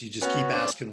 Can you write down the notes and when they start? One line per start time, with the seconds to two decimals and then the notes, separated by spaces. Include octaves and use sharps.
0.21 B3 C#4 F#4
0.52 C4 D4 D5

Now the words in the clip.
You just keep asking